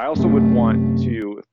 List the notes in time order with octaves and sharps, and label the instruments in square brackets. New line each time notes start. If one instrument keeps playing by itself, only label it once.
[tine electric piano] F#2 C3 [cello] A3